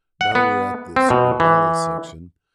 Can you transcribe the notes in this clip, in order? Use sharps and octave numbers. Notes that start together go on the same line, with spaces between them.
F#5
B3
C4
B2
E3